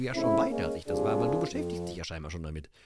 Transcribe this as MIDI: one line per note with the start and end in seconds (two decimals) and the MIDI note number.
0.14 0.44 45
0.14 0.44 49
0.14 0.44 60
0.14 0.44 64
0.49 0.73 56
0.49 0.73 58
0.49 0.73 61
0.88 1.45 36
0.88 1.45 43
0.88 1.45 48
0.88 1.45 62
0.88 1.45 65
0.88 1.45 68
1.51 1.90 41